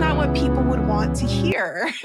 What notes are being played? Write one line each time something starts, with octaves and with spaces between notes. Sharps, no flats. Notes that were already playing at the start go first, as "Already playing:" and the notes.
Already playing: C#2 C#3 E3 B3
A#2 G3 C#4